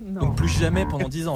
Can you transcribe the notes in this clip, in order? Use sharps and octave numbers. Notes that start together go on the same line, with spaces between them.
D1
E2
G1
D2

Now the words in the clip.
Non. Donc plus jamais pendant 10 ans.